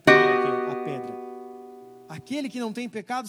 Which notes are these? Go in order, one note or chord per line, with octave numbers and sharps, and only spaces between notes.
B3 F#4 G4 D#5